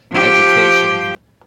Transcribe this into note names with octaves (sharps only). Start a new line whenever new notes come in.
F3 G4